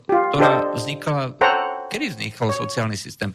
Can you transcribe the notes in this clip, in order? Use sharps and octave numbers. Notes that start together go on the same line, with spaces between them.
F4 G4
D4 G4 A4 C5 D#5
A4 C5 C#5 F#5 G5 A#5
C#5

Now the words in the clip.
ktorá vznikla Kedy vznikal sociálny systém?